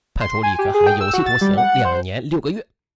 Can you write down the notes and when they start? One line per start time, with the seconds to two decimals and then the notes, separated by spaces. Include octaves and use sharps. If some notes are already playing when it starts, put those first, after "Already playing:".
0.21 C6
0.43 G#5
0.59 G4
0.74 G#4
0.87 G5
1.01 E6
1.14 F#4
1.26 A6
1.41 G3
1.57 F#5
1.72 F#5
1.85 C5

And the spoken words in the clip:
判处李可海有期徒刑两年六个月，